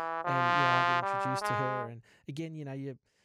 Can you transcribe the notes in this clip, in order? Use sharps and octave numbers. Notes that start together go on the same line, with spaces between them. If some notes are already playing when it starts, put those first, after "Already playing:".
Already playing: E3
F3
G3
G#3